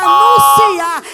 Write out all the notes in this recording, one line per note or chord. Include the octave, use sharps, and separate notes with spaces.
G#5 C#6 D#6